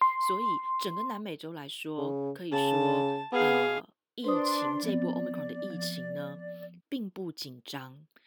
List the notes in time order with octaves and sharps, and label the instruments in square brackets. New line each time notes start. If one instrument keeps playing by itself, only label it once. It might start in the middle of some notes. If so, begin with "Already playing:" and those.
[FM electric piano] C6
[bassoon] C#3
[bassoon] C#3 [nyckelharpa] A5
[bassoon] B3 [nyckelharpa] G#4 F5
[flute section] D4 C6 [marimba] B4 C5 D#6
[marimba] F3 B3 C4 [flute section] D5
[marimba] F3